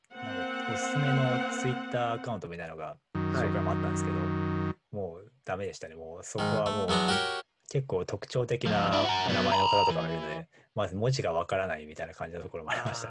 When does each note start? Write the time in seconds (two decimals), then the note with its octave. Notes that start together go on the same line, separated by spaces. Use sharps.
0.14 A#3 C4 F#5
3.15 F#2 D#3
6.38 G#2 D#3
6.66 A3
6.88 E2 F#3 B3 D4 A#5
7.08 F#4 G4 A#4 C#5 G5
8.67 C#2 F3
8.93 D4 E4
9.05 F#4 A#4
9.29 F#3 B3
9.52 A#5 B5
9.90 E3